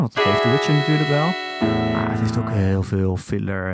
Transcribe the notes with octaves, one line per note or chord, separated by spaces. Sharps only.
D4 E4 F#4 G#4 E5
E2 A2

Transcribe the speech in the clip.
Want dat heeft The Witcher natuurlijk wel. Maar het heeft ook heel veel filler.